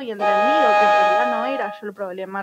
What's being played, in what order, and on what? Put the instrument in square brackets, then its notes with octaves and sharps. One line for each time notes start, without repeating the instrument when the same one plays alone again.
[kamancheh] D#5 G#5